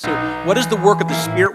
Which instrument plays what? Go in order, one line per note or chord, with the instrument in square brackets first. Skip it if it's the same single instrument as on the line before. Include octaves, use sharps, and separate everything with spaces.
[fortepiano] B1 D#4
[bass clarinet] E3
E3
[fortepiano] A#3 E4
[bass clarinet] A2